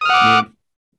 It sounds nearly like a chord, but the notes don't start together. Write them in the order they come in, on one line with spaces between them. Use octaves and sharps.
D#6 F6 F#5 D6